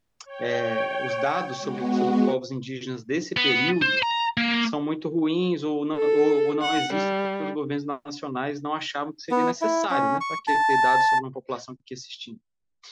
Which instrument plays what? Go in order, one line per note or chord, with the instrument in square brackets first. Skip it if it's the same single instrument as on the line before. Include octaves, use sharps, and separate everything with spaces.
[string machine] C#5 G5
G#3 B3 F#4
[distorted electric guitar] B3
C5
A#5
A#3
[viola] A4
F#5
G3
[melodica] B3
E4
C#4
C#6
A5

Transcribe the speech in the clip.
é, os dados sobre, sobre povos indígenas desse período são muito ruins ou não, ou, ou não existem porque os governos nacionais não achavam que seria necessário, né, para que ter dados sobre uma população que existia.